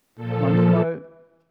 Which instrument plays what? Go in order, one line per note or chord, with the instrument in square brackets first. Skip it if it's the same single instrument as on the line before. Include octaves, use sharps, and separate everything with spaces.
[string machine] A#2 F3 A4